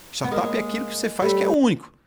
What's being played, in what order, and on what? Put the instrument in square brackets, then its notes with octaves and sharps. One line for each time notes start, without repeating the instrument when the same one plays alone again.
[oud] B3
G#3 A#3
G3 A3